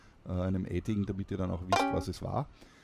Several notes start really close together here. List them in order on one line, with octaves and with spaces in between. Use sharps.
F4 G4 C#4